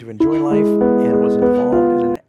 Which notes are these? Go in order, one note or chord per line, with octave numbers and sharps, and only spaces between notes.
E4
G#3
B3
G#3
B3
F4